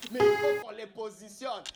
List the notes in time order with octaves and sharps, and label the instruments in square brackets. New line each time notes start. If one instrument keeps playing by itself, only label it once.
[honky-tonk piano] G#4